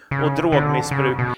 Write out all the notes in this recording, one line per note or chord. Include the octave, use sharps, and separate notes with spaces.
C#3
D3
C#3
B2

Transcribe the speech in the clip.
och drogmissbruk